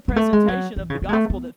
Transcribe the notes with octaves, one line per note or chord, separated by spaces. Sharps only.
G#3
A3
G#3
F#3
E3
C#3
B3
G#3
A3
B3